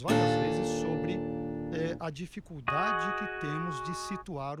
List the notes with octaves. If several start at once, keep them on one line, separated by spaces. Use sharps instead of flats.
D#2 A#2 D4 A4
F#4 G#4 D#5